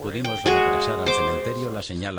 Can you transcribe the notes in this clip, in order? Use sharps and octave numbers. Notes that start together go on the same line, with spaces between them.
G5
G#3 F#4 G#4
C5 D6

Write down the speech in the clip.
pudimos regresar al cementerio, la señal